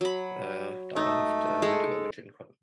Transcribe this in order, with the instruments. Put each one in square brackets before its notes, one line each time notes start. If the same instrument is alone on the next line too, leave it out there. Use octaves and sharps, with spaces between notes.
[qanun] F#3 B5
[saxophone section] G#2 A3 [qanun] D#4
[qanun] G#3 A4